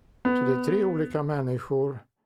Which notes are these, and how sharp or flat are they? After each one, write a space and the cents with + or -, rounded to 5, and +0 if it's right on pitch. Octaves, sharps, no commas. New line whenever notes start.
B3 +20